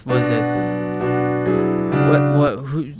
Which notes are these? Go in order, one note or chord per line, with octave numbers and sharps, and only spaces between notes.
B2 D4 F#4
F#3
B2 D4 F#4
F#3 E4 G#4
C#3 D4 F#4